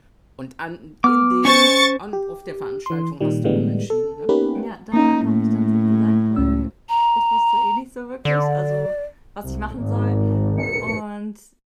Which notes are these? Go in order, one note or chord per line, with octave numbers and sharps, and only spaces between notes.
B3 D6 F6
C#4 C5 C#6 A6 C#7
G4
E3 C6
A#2 D#3 G3
A2 D3 E3 G3 G#3 B3
A4
A#3 B3 C#4 D#4 G4 B4
A#3 C#4 D#4
A2
C#2 C#4 E6
A#5
D3 D5
C2
G#1
C#7